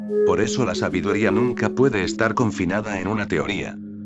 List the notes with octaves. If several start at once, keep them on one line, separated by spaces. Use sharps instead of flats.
G#4
F#4
D4
A4
F#4
E4
C#4